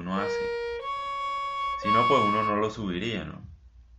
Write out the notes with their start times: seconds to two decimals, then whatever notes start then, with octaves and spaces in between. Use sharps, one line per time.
0.16 A#4
0.82 C#5
1.83 C#5